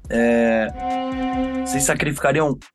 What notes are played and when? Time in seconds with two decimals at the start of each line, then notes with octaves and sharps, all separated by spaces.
0.19 F#5
0.77 C4 F#5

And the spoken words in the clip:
É, vocês sacrificariam